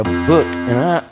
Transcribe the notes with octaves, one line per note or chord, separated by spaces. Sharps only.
F2